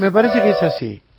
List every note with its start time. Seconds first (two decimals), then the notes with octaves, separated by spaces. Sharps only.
0.17 F#5
0.21 B4
0.24 E5
0.28 D5
0.32 C#5